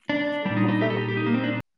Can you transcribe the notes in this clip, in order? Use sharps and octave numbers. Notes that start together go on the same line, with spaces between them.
D4
A#2 G3 D4
D#4
D#4
G4
A4
G4
G4
D#4
A#3
C4
D4